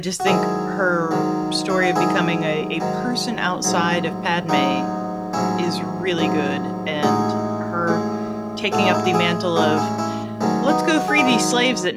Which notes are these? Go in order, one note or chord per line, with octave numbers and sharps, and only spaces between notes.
F#4
G#2 D#3 F#3 E4 G#4
G#2 D#3 F#3
E4
F#4
G#2 D#3 F#3 E4 G#4
G#2 D#3 F#3
A1 G#2 F#3
A1 G#2 F#3 D#4 F#4
A1 G#2 F#3 C#4 E4
A1 G#2 F#3
A1 A2 G#3 D#4 F#4
A1 A2 G#3
A1 A2 G#3 F#4 A4
D#4
E4
F#4
E4 G#4
A1 A2 G#3 D#4 F#4
C#4 E4
C#4 E4
G#2 D#3 F#3 A3 C#4
B3 D#4
F#4
G#4
D#4 F#4
G#2 D#3 F#3